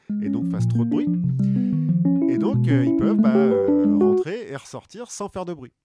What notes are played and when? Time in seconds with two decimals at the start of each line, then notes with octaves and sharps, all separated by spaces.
0.10 G#3
0.26 C#4
0.42 F3
0.59 A#2
0.75 A#3
0.92 D4
1.07 F3
1.24 C3
1.40 G3
1.56 B3
1.73 D#3
1.89 F3
2.05 C#4
2.22 E4
2.38 G#3
2.54 B2
2.70 C#4
2.87 E4
3.03 G#3
3.19 A3
3.35 G4
3.51 B4
3.68 D4
3.85 G#3
4.01 F#4